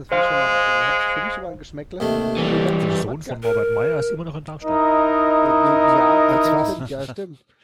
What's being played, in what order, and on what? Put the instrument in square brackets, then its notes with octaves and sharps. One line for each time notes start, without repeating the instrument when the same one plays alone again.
[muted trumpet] G#3 [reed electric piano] C5 F5
[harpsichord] D#2 C3 A3
[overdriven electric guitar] E3 G3
[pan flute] A#4
[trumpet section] D#4 E4 A#4 D#5